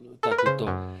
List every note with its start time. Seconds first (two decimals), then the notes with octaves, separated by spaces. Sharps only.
0.23 A4
0.31 A#4
0.38 B4
0.46 C#3 C5
0.67 F#2